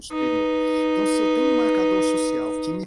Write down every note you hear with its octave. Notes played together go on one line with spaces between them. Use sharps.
D#4 B4